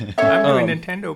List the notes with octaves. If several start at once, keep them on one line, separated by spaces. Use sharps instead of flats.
C#4 F#4 A4 C#5 E5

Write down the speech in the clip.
I'm doing Um, Nintendo.